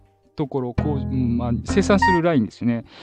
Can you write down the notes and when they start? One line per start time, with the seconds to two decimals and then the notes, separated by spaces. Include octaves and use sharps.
0.78 E2 B2 G#3
1.68 E1 E2 C4
2.02 A#5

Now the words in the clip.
ところ、こう、まあ、生産するラインですよね。